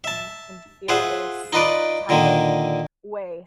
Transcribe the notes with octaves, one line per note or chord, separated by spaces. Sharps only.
E5 A5
F4 G#4 C5 E5 F#5
D#4 F4 B4 D5
A#2 D3 D#3 A#3